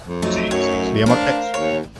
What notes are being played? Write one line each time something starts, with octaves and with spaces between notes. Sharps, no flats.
F2
F#3 A3 D#4
F#2 C#5
D4 A#4 C5 F5
D#2 C#5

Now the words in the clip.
digamos, eh,